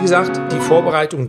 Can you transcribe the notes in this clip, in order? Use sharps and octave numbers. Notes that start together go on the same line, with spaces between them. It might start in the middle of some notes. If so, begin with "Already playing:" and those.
Already playing: C#3 G#5
F#3 B3
C#3
F#3 B3
B5
C#3 A5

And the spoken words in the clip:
gesagt, die Vorbereitung,